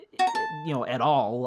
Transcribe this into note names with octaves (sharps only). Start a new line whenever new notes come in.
F#4
A#5
A5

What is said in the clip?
you know, at all.